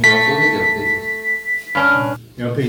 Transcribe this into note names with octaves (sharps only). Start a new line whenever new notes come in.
A3 B6
G2 C#4 D4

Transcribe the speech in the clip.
걔가 소세지 옆에 있었어. 옆에